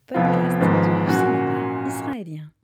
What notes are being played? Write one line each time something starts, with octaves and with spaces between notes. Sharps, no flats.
F1 F2 F3 B3 F4
G#1 G#2 F3 B3
A#2 F#3 C#4 F#4